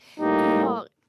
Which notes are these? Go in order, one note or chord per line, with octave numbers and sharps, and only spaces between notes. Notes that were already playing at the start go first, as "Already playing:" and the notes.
A2 G3 A#3 D#4 G4